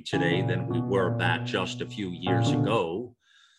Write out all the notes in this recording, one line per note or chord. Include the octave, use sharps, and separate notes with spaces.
C#3 E3
A#2 C#3
B2
A#2
B2
A#2 C#3
B2 D3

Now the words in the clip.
today than we were back just a few years ago.